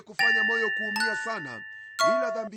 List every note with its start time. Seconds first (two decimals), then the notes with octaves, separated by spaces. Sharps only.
0.19 G5 A6 A#6 F7
0.96 A5 F#6
1.99 E5 C#6 F6